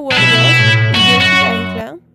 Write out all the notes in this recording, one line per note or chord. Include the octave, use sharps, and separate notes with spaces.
D4
B2 E4
A2
F#2 F#4
F#4